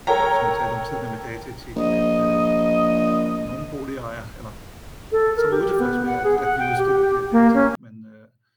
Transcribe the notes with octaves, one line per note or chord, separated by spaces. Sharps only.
A4 A#4 C#5 G5 A#5
A#1 D#5
A4
A#4
G4
B3
F#5
G#4
F#5
G5
G4
A#3
C#4